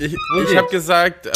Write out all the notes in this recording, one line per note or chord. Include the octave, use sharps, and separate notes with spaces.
D#6
E6
D6
C#5
B4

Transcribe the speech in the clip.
Ich, ich habe gesagt,